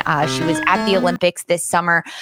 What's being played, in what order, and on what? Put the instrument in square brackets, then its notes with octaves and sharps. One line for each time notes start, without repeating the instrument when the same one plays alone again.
[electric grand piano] C3
D#4
G#6
A3
B3